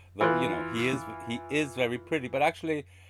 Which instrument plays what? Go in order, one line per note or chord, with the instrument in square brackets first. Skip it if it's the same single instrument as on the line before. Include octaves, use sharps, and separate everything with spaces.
[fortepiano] E3 F4 F#6